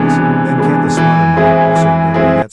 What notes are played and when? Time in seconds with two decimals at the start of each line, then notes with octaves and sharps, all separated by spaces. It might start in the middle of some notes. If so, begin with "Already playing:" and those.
Already playing: C3 E3 G#3 B3 D4
0.19 C3
0.58 E3 G#3 B3 D4
0.97 E3
1.37 G#3 C4 E4 G#4
1.76 E3
2.14 G#3 C4 E4 G#4